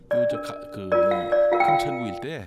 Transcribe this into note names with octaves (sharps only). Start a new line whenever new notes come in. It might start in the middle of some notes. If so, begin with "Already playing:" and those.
D5
D4 A#4
F4 A#4 D5
F5
D5
F4 A#4 F5
G5
F5